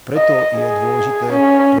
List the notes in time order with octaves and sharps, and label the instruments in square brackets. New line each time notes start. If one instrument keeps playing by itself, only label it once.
[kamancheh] D#5
G#4
C#4